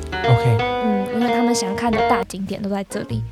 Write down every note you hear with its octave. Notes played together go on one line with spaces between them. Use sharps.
F#3
A#3
B3
B3
A#3
A3
A#3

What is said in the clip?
OK，嗯，因为他们想看的大景点都在这里。